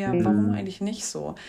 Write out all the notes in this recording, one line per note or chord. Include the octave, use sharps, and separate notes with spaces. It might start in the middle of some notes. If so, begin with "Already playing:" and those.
B2
F3
A2
G#2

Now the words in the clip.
ja, warum eigentlich nicht so?